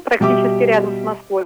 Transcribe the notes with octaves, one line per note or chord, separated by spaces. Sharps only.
B2 G3 G4 E5 D6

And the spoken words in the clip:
практически рядом с Москвой,